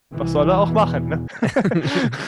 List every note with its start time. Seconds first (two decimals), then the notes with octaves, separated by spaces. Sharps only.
0.13 C2 C3 E3
0.64 E2 B2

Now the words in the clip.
Was soll er auch machen, ne?